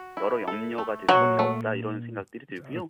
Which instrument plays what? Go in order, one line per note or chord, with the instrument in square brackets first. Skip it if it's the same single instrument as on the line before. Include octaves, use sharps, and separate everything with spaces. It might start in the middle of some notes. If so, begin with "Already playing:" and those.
Already playing: [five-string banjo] F#4
E4
A4
A3
[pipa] F#3 [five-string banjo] F#4
[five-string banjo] A3